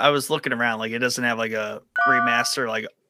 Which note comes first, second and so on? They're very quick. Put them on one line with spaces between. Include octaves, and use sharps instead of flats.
F#6 F5 D6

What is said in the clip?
I was looking around, like it doesn't have like a remaster, like